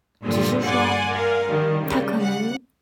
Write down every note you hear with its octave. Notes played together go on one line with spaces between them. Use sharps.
G2 A#2 D3 F3 G3 F4
D5 F#5 G#5 C6 D6
A#4 F5
D#3 G3
C#3 G3
F#5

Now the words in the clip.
只是说，它可能